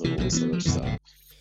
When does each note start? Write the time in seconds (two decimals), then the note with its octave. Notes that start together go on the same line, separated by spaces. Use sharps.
0.04 C3 E3
0.18 A#1 B2 F#3
0.32 E3 A#3 B3
0.53 F3
0.65 F2 B2 D3 E3
0.82 D1 B1 A2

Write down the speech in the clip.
and all this other stuff?